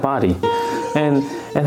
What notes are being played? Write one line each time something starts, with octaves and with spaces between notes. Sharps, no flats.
A#4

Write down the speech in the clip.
body. And and